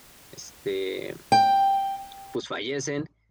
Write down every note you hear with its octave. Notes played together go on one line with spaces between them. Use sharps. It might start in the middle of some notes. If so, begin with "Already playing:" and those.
G5